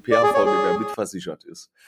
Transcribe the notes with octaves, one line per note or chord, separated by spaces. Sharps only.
D5
G#4
C#5
G#4